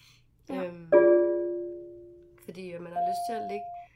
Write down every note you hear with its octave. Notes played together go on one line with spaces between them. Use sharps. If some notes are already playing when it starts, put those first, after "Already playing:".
F4 G#4 D5
F5